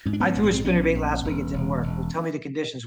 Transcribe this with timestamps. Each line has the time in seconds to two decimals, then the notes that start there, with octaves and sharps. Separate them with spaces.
0.05 G#2 C#4
0.13 D4
0.20 B3 C#4
0.35 A#1
0.43 B3
0.54 C4
0.64 A#1 B3 C#4
0.95 A#1
1.24 E1
1.53 E1
1.83 E1